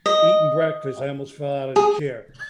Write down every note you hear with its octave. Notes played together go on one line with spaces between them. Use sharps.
D#5
G#4